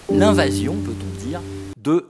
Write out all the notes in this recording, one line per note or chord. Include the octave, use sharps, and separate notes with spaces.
F#2 E3 G3 D4 G4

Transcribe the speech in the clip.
l'invasion, peut-on dire, de